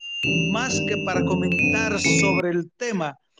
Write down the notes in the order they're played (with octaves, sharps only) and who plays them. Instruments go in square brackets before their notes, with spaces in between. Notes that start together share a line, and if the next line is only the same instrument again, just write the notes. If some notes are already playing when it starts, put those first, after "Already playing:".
Already playing: [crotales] F7
[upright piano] D2 C#3 E3 G3 [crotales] E7
[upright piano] G#1 G2 D#3 G3
F2 C#3 E3 A3 C4
[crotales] E7
[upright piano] G1 F2 D3 [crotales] D#7
[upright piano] F#2 C#3 E3 A3 C4 [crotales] C#7
[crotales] C#7